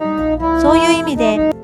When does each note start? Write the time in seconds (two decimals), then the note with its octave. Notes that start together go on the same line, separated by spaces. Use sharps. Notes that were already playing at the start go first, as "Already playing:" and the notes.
Already playing: D#4
0.40 E4
1.16 D#4
1.34 D#4